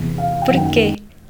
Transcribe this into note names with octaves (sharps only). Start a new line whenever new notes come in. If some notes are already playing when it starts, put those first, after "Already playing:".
Already playing: E2 C3 E3
F5
G5
F#2 D#3 F#3 A#3 F#5
G5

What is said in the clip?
¿Por qué?